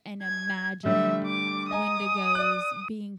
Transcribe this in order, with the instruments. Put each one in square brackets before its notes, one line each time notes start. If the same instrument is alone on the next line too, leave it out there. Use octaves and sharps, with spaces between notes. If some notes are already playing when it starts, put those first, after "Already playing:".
[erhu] G#6
[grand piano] D3 G3 A3 [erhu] E5
[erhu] D6
[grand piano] D#5 G#5 A#5 [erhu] D#6
[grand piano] D5 F#6